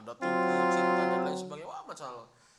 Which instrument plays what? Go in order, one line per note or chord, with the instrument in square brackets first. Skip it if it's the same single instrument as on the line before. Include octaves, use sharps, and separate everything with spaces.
[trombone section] F#3 [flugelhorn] C4 [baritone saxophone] F4